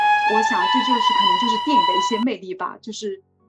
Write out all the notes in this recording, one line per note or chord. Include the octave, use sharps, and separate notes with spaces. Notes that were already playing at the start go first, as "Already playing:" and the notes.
Already playing: G#5
A5
B5
B5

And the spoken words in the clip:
我想这就是可能就是电影的一些魅力吧，就是